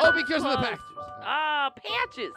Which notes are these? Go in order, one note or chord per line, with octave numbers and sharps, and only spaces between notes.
F#6